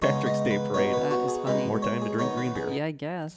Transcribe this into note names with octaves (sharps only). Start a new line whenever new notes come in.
C#3 G#3 B3 D#4 C#5
D#5
B4
B2 B3 D#4 C#5
B4
F#4
G#4
B2 G#3 D#4 B4
C#5
G#4
D#3 B3 D#4 C#5
B4
G#4